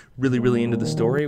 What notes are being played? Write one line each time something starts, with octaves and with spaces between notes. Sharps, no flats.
A#2
G#3
A#2
A#2
D#3
F#3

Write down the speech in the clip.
really, really into the story.